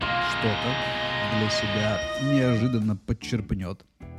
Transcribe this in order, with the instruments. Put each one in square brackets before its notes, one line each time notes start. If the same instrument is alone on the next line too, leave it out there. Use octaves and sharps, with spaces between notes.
[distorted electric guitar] G#3 A#3 [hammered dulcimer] F4 A#5 [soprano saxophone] D#5